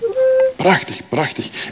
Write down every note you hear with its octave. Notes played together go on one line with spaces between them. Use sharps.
A#4
G4
C5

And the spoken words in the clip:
Prachtig, prachtig.